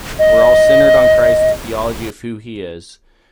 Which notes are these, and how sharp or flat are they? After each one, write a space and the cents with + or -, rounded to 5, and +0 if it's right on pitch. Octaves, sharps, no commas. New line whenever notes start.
D#5 +5